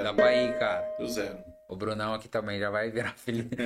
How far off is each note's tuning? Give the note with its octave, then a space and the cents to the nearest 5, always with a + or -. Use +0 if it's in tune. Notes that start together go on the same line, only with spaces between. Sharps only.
C5 +0 D#5 +0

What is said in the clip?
dá mano. pra ir, cara. Do zero. O Brunão aqui também já vai virar filho.